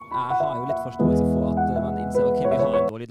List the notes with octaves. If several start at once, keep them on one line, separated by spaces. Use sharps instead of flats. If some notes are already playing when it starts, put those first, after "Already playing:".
Already playing: C#6
B5
F#5
E5
E5
E2 E3 G#3 B3
F#5
E5
B4
C#5
E5
C#5
C#5